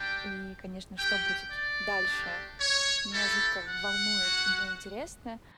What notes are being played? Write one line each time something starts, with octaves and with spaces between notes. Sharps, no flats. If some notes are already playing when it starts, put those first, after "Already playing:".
Already playing: G3 D4 G4 G5
C#4 G4 G5
D5
A3 D4 G4
C#5
C#4 E4 G4 A4
F#5
C#4 F#4